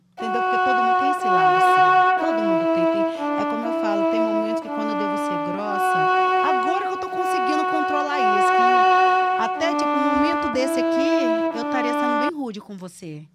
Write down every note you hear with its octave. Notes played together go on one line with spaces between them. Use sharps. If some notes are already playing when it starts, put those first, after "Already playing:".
F#4
F#4
E4
D4
E4
D4
F#4
F#4
F#4
D4
E4
D4